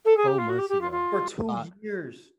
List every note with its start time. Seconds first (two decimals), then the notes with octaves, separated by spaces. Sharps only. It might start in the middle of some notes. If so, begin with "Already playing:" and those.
0.05 A4
0.17 G#4
0.27 G4
0.38 F4
0.49 F#4
0.58 G4
0.69 G4
0.81 F4
0.91 F4